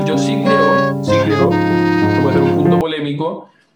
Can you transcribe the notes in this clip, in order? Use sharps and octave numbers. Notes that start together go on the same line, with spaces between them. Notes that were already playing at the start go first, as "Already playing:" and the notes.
Already playing: G3
C#3
G3 C#5
C#3
G#2 C5
G#4
F3
D#4
F3
G#2
F3
F3